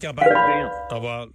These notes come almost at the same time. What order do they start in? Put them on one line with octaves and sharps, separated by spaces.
F5 B4 D5 B5